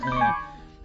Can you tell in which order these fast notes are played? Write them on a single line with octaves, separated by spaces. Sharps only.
B5 G6 D6 C#6 G#5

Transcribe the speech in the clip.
Eh,